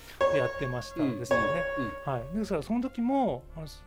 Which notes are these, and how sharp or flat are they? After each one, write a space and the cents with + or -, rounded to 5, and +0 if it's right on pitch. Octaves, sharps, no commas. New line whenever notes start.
C#5 -15
C#5 -5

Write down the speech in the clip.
でやってましたですよね。はい、ですからその時もあの